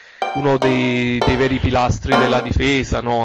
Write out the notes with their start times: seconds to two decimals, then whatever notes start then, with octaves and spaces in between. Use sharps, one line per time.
0.22 G5
0.62 D#4
1.21 A4
2.12 A#3 C4 C#4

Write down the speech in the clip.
uno dei, dei veri pilastri della difesa, no?